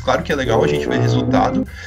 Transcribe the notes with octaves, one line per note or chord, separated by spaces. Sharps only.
D2
B1
C4